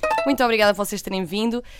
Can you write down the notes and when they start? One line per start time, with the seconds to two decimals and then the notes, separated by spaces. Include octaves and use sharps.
0.03 D#5
0.11 A5
0.18 E5